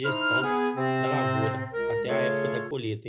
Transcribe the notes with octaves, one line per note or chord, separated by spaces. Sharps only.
D#4 E4 C5 F6
B3 G#4
C3 C4
C#2 A#4
C#3 A3 F4 G#4 A4 C#5